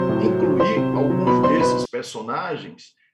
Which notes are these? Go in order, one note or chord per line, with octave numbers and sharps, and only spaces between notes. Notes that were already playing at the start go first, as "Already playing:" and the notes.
Already playing: C3 F#3 C5 C6
A2
F#3
F#3
F#3 C5 C6
C3
C3
F#3
B2 B4 B5
B2 C5 C6
B2 B4 B5